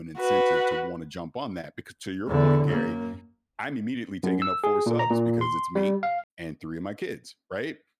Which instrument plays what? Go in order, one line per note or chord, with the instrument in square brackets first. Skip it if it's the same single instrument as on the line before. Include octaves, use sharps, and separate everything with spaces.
[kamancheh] F#4 B4
[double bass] E2 D3
F#2 A#3
[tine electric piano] F#2
E6
G#4
A#2
A#5
A#2
C6
G3
F5